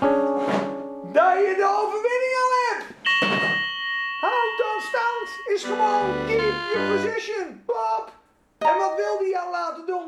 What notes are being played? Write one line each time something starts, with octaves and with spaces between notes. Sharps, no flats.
C#4 D4 G#4 C#5
C#6 A#6 E7 F#7 G7
G3 B3 B4
D2
F4
G2 B4 D#5
D#5 A#5